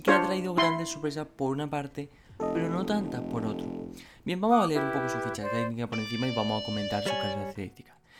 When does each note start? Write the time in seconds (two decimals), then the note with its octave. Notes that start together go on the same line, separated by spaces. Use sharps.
0.08 D4 F4 C5 C#5
0.57 E4 C6
2.40 F1 A4 D#5
4.51 F#5 D6 D#6
4.74 E4 G4 B4
5.42 C5 D5
5.93 D5
7.06 G3 C#5 G#5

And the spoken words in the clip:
que ha traído grandes sorpresas por una parte, pero no tantas por otro. Bien, vamos a leer un poco su ficha técnica por encima y vamos a comentar sus características.